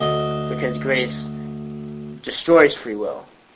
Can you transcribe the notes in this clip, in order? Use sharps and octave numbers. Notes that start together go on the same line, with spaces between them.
D2 D#5